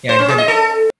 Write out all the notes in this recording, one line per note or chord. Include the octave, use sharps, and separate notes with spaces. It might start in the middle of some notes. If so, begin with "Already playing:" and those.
C5
C#4
G#4
D#5
A4